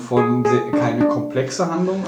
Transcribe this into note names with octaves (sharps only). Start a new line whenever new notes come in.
G#4
G#4
D4
D4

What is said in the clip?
von sehr, keine komplexe Handlung,